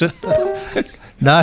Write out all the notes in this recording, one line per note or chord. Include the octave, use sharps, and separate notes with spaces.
A#4
D#5
F#4
G4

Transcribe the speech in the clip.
it? No,